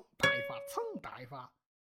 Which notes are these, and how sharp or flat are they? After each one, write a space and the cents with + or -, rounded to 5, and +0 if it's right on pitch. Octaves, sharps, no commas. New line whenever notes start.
C#5 +20